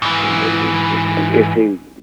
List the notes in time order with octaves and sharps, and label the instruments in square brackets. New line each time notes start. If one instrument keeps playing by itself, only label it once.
[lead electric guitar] G#2 E3